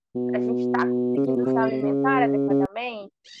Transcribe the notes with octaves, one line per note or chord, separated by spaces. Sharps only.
B2
C#3
C3
B2
C3
C3
C#3
C#3